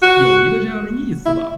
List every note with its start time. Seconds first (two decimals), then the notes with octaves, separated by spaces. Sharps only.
0.02 F#4
1.26 E4